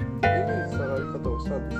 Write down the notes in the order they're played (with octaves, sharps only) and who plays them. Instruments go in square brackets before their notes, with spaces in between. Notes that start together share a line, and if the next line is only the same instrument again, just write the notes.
[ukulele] B4 E5 F5 G5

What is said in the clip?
えぐい下がり方をしたんです。